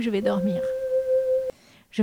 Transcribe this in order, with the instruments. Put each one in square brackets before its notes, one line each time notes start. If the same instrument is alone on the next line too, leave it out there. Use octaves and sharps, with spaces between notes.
[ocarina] C5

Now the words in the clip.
je vais dormir. Je